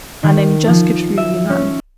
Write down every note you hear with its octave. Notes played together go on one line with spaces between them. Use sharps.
D#3
F3
E5
C#4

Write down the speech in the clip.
and then it just keeps ringing, and